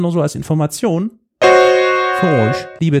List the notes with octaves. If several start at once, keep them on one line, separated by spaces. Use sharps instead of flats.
F#4 C5 C#5 D#5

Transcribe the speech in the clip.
nur so als Information für euch, liebe